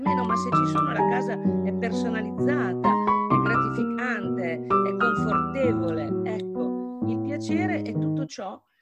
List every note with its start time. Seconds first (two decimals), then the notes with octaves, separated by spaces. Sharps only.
0.06 F#2 A5 B5
0.29 C6 D6
0.52 D#3 D6 E6
0.75 D6 E6
0.98 G3 G#5 A#5
1.45 F#2
1.92 B3
2.38 B2
2.84 G#3 A#5 C6
3.07 B5 C#6
3.30 C2 C6 D6
3.46 F6
3.54 D6 E6
3.78 A#3
4.23 B2
4.70 G3 D6 E6
5.00 D#6 F6
5.17 E2
5.31 D6 E6
5.63 A2
6.09 F#3
6.55 B3
7.02 A2
7.49 G#2
7.95 D#3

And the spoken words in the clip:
meno, ma se ci sono la casa è personalizzata, è gratificante, è confortevole. Ecco, il piacere è tutto ciò